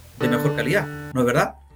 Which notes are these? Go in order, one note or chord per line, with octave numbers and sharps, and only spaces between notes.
D3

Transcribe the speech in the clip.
de mejor calidad, ¿no es verdad?